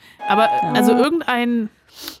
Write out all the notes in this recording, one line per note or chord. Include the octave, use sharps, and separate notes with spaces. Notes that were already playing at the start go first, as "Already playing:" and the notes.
G#5
B3